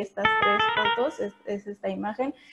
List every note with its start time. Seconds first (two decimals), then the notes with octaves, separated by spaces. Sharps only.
0.25 A4
0.42 G#4
0.59 A4
0.69 A#4
0.77 B4
0.85 A#4